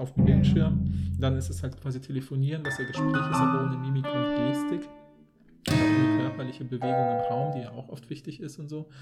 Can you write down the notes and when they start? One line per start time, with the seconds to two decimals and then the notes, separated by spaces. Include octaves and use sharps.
0.19 F1 F2 C#3 G3
2.65 A6
2.95 D#3 C4 D#4
3.14 D#6 F#6
3.32 C3 E3 C4 A5 D6 D#6
4.04 D4 D5
5.67 A2 D#4
6.82 B4 D#5 F5 G5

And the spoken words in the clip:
auf dem Bildschirm, ja, ja. dann ist es halt quasi Telefonieren, was ja Gespräch ist, aber ohne Mimik und Gestik und auch ohne körperliche Bewegung im Raum, die ja auch oft wichtig ist und so.